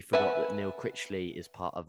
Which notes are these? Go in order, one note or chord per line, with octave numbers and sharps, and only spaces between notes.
B4 E5 F#5 G#5 A5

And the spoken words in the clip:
forgot that Neil Critchley is part of